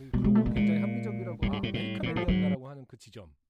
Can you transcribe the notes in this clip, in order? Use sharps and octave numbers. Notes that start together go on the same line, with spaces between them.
B2 G3
G#3
A3
A3
A#2 G#3
A2 G3
G#2
A2
A2
A#2 E3
A2 F3
G#2 F#3